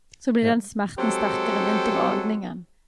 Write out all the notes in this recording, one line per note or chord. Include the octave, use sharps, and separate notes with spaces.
F#3 G#3 C4 G4 A4